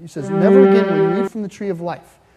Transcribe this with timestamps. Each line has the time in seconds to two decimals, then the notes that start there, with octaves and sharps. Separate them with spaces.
0.21 G3